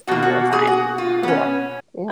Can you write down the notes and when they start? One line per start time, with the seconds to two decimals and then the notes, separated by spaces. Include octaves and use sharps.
0.07 B2 A#3 F#4
0.23 F#4
0.53 G#4
0.67 F#4
0.98 F4
1.23 B3
1.28 C#4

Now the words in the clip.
and you were fine. Cool. Yeah.